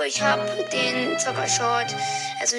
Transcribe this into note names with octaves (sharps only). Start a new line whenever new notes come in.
B2 G#3 D#5
C#3 E3 G3 E5
A#2 G3 G5
C#3 G#3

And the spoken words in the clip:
ich habe den Zuckershort, also